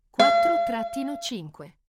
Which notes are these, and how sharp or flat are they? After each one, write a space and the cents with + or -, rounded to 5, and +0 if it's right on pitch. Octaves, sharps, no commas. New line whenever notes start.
F5 -40